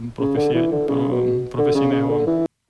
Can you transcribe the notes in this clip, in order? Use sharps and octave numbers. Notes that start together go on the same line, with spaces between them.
C#3
D3
E3
D3
C#3
B2
D3
C#3
C#3
D3
E3